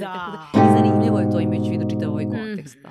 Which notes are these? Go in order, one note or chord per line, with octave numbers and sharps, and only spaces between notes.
G#2 B2 A3 D#4 F#4 G4